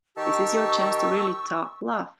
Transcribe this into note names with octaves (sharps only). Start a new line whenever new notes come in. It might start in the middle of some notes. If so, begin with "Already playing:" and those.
D#3 G4 A5 C#6 E6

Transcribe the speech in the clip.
This is your chance to really talk, laugh,